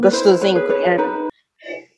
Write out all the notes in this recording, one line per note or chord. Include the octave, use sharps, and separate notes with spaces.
B4
E4 C5
B4 C#5
G#4 B4
B4 C#5
D#4 B4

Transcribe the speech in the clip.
gostosinho coreano.